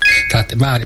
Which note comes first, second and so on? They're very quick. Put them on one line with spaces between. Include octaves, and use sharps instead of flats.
G#6 D#7 C7 C#7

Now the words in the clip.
Tehát már